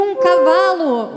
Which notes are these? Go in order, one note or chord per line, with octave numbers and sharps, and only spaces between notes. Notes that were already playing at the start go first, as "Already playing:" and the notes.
C5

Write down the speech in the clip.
um cavalo,